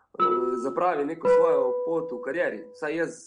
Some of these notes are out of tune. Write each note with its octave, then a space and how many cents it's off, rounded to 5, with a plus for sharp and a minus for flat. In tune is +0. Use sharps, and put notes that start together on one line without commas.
F4 +40 E6 -20
B4 +5 B5 +0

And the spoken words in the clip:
Eh, zapravi neko svojo pot v karieri. Saj jaz